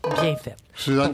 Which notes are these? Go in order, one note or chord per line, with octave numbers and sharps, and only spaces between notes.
B4
D#4
D#5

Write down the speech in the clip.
bien faites. Suzanne